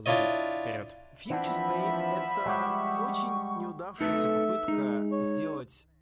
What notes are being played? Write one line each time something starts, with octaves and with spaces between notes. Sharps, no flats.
D4 E4 F4 C#5 D#5
E3 F3 C4 D4 E5 F#5 B5
G3 G#3 G4 F#5 C#6
A3 D#4 A4 B4 E5
G#3 D#4
C#5